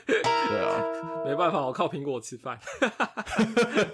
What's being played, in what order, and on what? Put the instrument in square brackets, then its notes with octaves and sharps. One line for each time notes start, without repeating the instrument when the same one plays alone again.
[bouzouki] E4 A#4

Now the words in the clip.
对啊，没办法，我靠苹果吃饭，